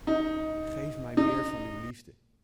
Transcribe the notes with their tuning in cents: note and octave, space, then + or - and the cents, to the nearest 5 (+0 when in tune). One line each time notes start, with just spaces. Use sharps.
D#4 +10
D#4 -25